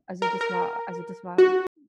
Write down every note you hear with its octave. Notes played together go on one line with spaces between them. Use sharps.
A#4
A#4
F#4